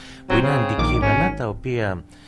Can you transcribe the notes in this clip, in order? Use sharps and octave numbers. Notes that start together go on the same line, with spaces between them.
F#3 C4
C#3
A#1 D#3 D6
G#1 C#4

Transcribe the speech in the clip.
που είναι αντικείμενα τα οποία